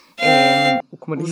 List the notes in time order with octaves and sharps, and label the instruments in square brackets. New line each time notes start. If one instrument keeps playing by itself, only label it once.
[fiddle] C4 F5